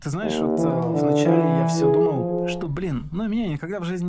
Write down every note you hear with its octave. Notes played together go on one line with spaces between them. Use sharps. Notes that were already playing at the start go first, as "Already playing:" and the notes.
D#2
E3
D3
E3
G#4
F3